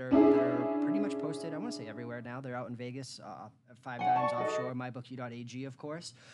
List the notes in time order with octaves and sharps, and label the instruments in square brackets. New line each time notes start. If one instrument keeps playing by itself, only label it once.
[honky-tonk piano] C#4 D4 E4 G#4
[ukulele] F#5 G#5
[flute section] D5 C#6 [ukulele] A5
[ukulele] F#4 A4 [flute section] D#5